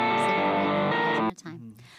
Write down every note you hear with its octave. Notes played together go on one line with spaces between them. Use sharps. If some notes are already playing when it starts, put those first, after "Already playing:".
Already playing: A#2 A4
G3
G2
D3
A2 A#4